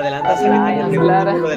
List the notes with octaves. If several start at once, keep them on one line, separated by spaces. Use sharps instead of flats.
G#5
F#5 A5
G#3 C4 G#4
E3 D#4 G4
F4 B4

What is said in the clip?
adelantas que te claro. un poco de